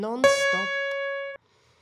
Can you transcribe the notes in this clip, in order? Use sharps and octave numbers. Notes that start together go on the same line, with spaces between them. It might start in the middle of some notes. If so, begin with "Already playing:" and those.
C#5